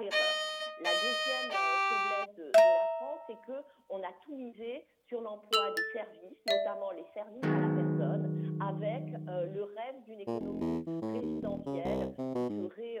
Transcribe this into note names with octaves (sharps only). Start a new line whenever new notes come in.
D#5
D#5
G4
E5 A#5
A4 E6 F7
A6
D5 E5
D#3 F#3 G#3 B3
A#2
F1
E2
E3
A2
D#2
E1
C#3
C2
C3
B2
G#2